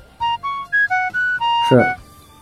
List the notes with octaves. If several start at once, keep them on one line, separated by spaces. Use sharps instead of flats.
A#5
C#6
G#6
F#5
F#6
A#5
F#5